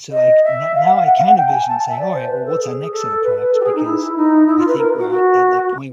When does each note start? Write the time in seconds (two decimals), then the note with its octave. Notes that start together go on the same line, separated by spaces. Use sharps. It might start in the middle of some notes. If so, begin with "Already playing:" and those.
0.12 D#5
0.44 E5
0.75 F5
0.85 F#5
0.95 F5
1.06 F#5
1.17 F5
1.26 F#5
1.37 G5
1.48 A5
1.52 G#5
1.68 A5
1.78 A5
1.89 E5
1.99 D5
2.14 C5
2.30 B4
2.46 A4
2.61 G#4
2.92 A4
3.23 B4
3.54 A4
3.61 G4
3.64 G#4
3.75 D#4
3.85 E4
4.16 D#4
4.47 E4
4.58 F4
4.68 B4
4.78 A#4
4.99 F#4
5.10 F#4